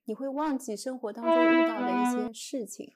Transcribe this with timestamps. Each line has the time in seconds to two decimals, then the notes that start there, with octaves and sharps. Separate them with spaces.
1.24 E4
1.77 B3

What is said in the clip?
你会忘记生活当中遇到的一些事情。